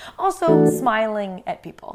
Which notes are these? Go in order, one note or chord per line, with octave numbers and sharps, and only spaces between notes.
E3 A3 D4 F#4 A4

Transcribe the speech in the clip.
Also, smiling at people.